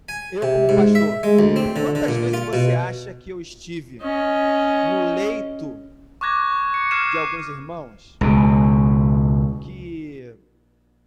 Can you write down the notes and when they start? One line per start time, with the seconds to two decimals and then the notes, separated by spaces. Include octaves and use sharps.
0.09 G#5
0.42 C3
0.69 G#2
0.95 E5
1.23 G#3
1.39 D2
1.56 C4
1.76 D3
1.95 D3
2.09 A#2
2.34 F4
2.53 B2
4.02 C#4 D#5
6.21 C#6 D6 F#6 G#6 A#6
6.74 C#7
6.91 F6 F#6 G#6 C7 D#7 E7
8.21 C#2 B2